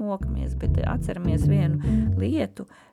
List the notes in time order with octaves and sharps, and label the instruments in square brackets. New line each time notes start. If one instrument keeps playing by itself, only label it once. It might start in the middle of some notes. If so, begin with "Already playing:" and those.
[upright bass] C2
F#1 E2
D1 E2
F#2 D3
C2 A3
F#2